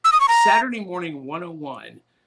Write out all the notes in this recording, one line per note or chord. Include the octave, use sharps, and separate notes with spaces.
E6
D#6
C#6
A#5